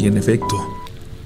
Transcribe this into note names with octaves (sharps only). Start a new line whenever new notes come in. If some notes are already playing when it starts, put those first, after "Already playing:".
Already playing: G#2 E3 G3 B3 D#4
B5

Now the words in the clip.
y en efecto,